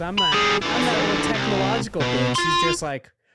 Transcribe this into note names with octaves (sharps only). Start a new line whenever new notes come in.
B5
G3 G#4
D3 E3
C2
B2
F4 C6